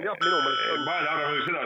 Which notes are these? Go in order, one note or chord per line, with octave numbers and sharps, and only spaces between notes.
E6 F#6 G7